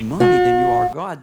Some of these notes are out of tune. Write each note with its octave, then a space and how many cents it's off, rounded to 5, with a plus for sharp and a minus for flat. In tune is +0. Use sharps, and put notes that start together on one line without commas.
F#4 -45